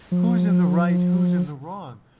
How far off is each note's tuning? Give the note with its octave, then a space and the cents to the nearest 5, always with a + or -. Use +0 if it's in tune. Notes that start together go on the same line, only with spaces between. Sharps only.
F3 +35